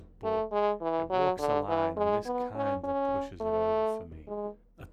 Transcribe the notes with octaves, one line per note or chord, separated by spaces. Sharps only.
A3
G#3
E3
F#3
D3
E3
G#3
B3
C#4
C#4
A3
G#3